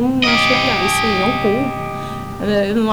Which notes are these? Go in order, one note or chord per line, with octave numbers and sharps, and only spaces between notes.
G4 D#5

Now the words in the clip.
não acho legal, isso aí, não culpo. Eu não